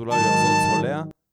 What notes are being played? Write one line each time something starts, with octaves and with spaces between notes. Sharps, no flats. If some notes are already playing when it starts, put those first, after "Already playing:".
G#2 D#3 F#3 A5